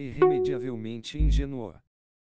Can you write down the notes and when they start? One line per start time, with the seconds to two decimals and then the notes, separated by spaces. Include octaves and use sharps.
0.22 F#4
1.19 G#1